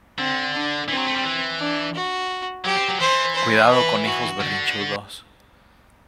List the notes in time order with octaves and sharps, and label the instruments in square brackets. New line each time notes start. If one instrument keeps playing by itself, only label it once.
[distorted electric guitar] D3 [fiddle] C4
[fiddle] D4
[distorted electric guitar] E3 [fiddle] C4
[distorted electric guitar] F#3
A3
G3
E3
[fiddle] D4
F#4
[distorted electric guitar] F#3 [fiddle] G4
[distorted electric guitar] C4
F#3
[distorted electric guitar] E3 [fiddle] C5
[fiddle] C5
B4
F#4
[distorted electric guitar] D3